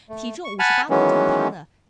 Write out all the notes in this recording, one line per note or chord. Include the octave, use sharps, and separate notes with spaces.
A3
C#6
F#5 G#5 A5 B5 F6
D#3 E3 F#3 G#3 B3 C#4